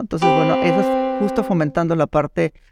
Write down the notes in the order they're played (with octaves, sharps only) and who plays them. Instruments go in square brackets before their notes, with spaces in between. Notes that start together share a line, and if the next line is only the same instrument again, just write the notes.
[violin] C4 [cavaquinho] G4 B4